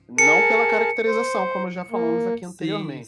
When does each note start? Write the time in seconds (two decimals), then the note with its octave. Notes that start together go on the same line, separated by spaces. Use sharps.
0.18 G#4 A#4 A5 C#7
1.06 C5
1.91 A#3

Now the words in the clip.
Não pela caracterização, como já falamos aqui Sim, anteriormente.